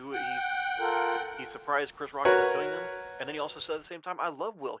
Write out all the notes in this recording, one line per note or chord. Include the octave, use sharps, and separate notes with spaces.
F#5 G5
F4 A4 A#4
F#4 A#4 B4 C#5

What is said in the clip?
would- he's he's surprised Chris Rock isn't suing him. And then he also said at the same time, "I love Will.